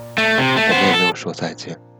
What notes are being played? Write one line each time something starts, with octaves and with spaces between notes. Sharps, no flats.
A3
C3
A3
B3 C5
A4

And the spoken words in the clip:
我们也没有说再见，